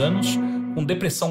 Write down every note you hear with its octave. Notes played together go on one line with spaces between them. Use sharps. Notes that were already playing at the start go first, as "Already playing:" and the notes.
Already playing: A#2 F#3 B3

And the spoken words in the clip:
anos com depressão